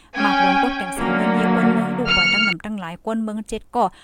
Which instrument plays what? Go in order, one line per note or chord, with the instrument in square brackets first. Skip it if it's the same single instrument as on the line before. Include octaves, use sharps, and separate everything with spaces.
[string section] C#4 G5 G#5
D3 F#3 A#3
F6 C#7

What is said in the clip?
หมากลงตกแตกใส่เฮิรนเยกวนเมืองลูกกวายตั้งนำตั้งหลายกวนเมืองเจ็ดก็